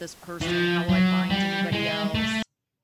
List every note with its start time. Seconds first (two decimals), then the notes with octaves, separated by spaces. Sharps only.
0.42 E3
0.47 F3
0.89 F#3
1.31 G3
1.73 G#3
2.15 A3